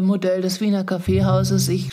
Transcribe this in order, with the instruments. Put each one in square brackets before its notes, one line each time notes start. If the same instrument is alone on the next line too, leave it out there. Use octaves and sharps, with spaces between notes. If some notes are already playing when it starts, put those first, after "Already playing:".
[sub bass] F#2
B2
C3